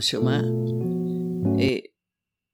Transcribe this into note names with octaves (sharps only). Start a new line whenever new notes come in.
B2 A3 F4 A4
F3 B3 F#4
G#2 F#3 A3 C#4 F#4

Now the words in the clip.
chemin et